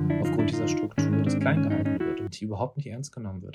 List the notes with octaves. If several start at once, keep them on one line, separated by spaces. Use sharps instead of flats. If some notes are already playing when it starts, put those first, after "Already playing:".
Already playing: F#2 D3 F3
D4 E4
D#4 F4
D4 E4
D#4 F4
G#2 D#3 G#3 C#4
C#4
C4 D4
C#4
C#4
C#4 D#4
C#4 D#4
E4 F#4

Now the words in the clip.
aufgrund dieser Struktur das klein gehalten wird und die überhaupt nicht ernst genommen wird.